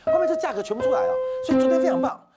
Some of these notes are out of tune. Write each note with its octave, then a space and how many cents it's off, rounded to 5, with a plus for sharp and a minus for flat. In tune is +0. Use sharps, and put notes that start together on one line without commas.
D#5 +35
C5 -30
C4 -5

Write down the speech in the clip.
后面这价格全部出来啊，所以昨天非常棒。